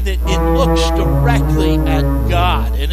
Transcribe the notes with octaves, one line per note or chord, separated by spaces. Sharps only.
E3
E3
C#3
D#3
C#3
A2